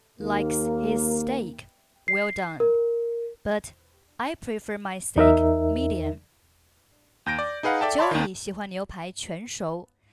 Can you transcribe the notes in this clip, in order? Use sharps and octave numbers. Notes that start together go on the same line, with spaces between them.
D#2 A#3
C7
A#4
E2 D#4 A#4 E5
D#2 G6 A#6 D7
D5
D#4 G#4 B4 F5 F#5
A4 D5 E5 G5 A5
C#5 D5 E5 A5 B5 C6
D#2 D#3